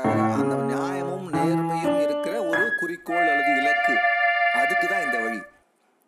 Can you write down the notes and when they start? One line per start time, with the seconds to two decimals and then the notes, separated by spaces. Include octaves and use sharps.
0.04 A2
0.35 C#3
1.33 E3
1.84 D4
2.53 G#6
3.09 D5 F5